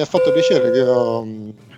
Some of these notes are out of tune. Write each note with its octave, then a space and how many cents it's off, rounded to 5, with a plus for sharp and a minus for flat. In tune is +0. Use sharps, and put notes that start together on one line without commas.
C5 -45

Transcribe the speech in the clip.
ha fatto piacere che ho,